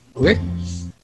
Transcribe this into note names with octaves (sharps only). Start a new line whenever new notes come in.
F2 F3 G3 C4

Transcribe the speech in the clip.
¿ok?